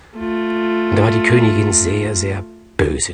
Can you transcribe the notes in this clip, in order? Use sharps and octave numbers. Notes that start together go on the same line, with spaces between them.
A3 F4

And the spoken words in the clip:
Und da war die Königin sehr, sehr böse